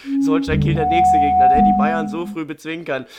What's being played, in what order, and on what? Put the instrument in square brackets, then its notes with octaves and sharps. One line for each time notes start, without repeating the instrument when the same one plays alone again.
[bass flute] C#4
[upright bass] D#2 G3 [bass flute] D3
[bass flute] F#5
[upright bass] G#3 B3